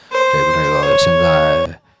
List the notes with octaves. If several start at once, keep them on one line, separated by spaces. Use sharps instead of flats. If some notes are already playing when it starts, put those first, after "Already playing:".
C5
C#5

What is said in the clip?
这个这个现在